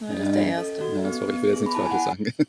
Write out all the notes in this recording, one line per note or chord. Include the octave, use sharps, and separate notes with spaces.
C#4 D#5
C#4
A4
F#4
B3
B3
G#4
B5
E4 A5
G#5
F#5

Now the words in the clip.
Heute Ja. ist der erste. Ja, sorry, ich will jetzt nichts Falsches sagen.